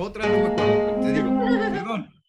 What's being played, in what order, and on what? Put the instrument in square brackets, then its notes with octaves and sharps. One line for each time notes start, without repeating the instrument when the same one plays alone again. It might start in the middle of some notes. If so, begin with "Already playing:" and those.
[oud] G#3 [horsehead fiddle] A#3
[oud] G#3
[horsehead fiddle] C4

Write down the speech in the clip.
otra, no me acuerdo, te digo, perdón,